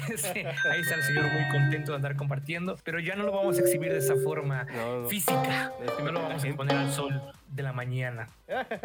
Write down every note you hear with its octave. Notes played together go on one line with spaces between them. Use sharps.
G6
A#6
C#3 D#4 F#4
D5
F4
C#5
G4
C4
D5
C#4
C#4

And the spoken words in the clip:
Este, ahí está el señor muy contento de andar compartiendo, pero ya no lo vamos a exhibir de esa forma No, no. física. No, es que no me lo vamos a exponer al sol de la mañana.